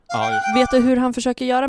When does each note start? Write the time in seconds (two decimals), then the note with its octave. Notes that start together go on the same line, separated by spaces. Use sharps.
0.09 F5
0.20 G5
0.31 F#6
0.42 G5
0.53 D6